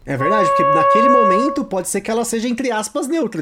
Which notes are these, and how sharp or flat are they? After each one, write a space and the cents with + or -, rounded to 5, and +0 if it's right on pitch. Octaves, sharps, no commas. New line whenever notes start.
C#5 +0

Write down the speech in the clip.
É verdade, porque naquele momento pode ser que ela seja, entre aspas, neutra.